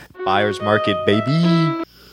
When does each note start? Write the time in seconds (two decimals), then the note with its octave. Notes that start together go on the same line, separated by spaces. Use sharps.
0.16 F#4
0.61 D#5
1.12 E5
1.43 E4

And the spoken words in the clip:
buyer's market, baby.